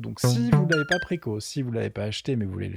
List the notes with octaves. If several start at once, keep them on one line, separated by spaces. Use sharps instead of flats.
B2
D3
F6
G6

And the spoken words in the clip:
Donc si vous l'avez pas préco, si vous l'avez pas acheté mais vous voulez le